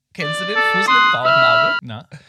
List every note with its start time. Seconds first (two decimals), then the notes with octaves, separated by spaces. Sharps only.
0.22 D5
0.56 A4
0.88 C6 D#6 F#6
1.24 E5 B5 F6